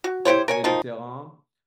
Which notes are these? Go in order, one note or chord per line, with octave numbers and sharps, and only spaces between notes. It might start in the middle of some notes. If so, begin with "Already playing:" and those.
F#4
E4 G4 C5 C#5
A#4 C#5 G#5
D#3 F3 D#4